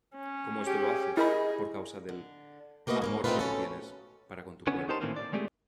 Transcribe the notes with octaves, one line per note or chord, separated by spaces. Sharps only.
C#4
G4 G#4
E4 G#4 A#4 D#5 B5
D3
A3 A#3 F#4 B4 D#5 E5
G#2 A#3 C#4
A3 C4 D4 D#4 F4 B4
B2 C#4 A4
D3 B3 C#4
D#4 G4 A#4 C5 A5 C6
A2 D#3 E3 A#3 C4 C#4
D5
G#3 A3 C4 G4 G#4